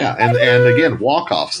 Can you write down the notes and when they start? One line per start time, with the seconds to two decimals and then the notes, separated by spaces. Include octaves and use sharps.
0.20 A5
0.26 F5
0.33 B4
0.39 D5
0.45 B4